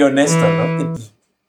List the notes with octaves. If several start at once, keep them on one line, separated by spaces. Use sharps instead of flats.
E3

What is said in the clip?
honesto, ¿no? Que pues,